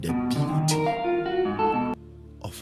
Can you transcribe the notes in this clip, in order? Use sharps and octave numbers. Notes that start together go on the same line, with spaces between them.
B2
D3
D#3
A#4
F5
F4
F#4
G#2
A4
B2